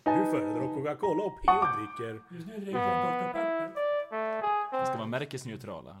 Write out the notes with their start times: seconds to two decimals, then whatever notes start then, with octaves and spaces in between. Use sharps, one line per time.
0.06 D#4 B4 G#5 A5
1.03 A#5
1.48 F#5 A5 C#6 D#6
1.62 D6 G6
2.74 B3
3.34 E4
3.76 D5
4.12 A3
4.42 G#4
4.73 C4